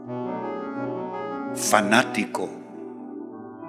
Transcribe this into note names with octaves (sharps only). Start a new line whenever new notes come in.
B2
F#3
G#4
C#4
B2
F#3
G#4
C#4
B2
G#3
B2
B3